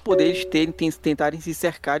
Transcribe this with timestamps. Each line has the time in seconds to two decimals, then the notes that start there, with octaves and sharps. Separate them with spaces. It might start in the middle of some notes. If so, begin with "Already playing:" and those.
0.11 F#4 C#5